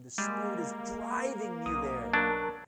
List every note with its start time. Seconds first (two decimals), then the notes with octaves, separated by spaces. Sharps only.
0.18 G3 G#3 A#3
1.66 B1 D#6
2.13 F#3 D4 A#4 A5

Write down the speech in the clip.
The Spirit is driving me there.